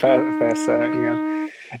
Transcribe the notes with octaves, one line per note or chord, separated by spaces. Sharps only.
D#4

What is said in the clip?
Persze, igen.